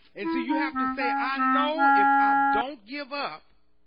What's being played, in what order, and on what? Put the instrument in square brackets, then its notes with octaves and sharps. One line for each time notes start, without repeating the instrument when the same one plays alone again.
[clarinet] E4
D#4
C4
C#4
C4
C#4